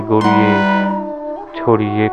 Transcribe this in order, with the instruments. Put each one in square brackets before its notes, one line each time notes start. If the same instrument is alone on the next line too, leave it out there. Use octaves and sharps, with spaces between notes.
[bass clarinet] G3 [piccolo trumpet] B4 [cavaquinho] F#5 C6 [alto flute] A#5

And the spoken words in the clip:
গড়িয়ে ছড়িয়ে